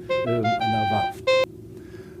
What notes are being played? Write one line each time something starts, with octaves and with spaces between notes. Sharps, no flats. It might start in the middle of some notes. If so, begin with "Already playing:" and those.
C5
E5
F5
G5
C5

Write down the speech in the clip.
äh, einer Warft.